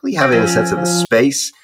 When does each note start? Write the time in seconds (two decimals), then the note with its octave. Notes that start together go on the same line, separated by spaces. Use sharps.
0.21 C4
0.32 F3 C#4
0.74 F3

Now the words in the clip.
really have any sense of the space.